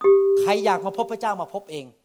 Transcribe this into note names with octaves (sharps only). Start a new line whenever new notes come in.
G4 D#6